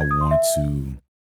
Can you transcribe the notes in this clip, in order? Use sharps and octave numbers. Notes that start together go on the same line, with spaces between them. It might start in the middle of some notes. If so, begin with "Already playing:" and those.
G#6
D#6
C6
E5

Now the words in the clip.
want to